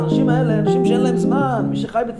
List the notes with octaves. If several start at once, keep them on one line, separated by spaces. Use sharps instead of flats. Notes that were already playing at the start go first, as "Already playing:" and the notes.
Already playing: D#3 A#4
G#3 C4 D#4
D#3
G#3 D#4
F3 G4
G#3 D#4
F3
G#3 C4 D#4
C#3
G#3 C#4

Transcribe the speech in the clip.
האנשים האלה, אנשים שאין להם זמן, מי שחי